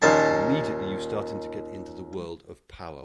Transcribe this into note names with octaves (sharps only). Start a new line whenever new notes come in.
D#2 A#2 C#4 A5